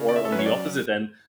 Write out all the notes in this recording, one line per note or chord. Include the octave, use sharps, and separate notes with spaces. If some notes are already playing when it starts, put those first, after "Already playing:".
Already playing: C#3
D5
E5
A4
F#3 C#4 B4 C#5
D5